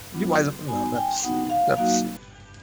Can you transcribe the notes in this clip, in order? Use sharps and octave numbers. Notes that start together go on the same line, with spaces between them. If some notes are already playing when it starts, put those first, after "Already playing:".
F#3 B3 D4 F4
B3 D#4 F#4 G#5
G#5
G5
B3 D#4 F#4 F#5
F5
F#3 A#3 D#4 F#4 F5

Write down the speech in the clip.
Demais. Eu falei, não, não é possível, não é possível.